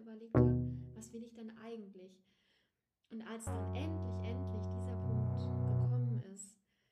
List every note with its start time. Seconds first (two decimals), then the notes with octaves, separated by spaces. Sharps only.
0.35 D#2 B2
3.47 F#2
4.99 B2